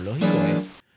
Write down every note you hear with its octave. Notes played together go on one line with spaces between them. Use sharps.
E3 F#3 G#3 A#3 D4 F4